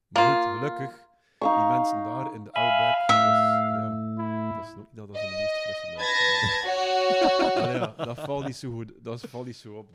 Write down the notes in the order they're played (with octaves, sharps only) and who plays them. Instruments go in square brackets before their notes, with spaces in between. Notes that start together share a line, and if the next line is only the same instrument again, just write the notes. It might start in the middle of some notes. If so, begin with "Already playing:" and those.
[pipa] A#3 F4
[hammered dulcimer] D#4 F5 C#6
[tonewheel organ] E5 G#5 B5 [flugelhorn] F5
[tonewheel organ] A2 [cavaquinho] E5
[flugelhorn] E4
[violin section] D#5
B4 A5 G#6 A#6
F#4 C#5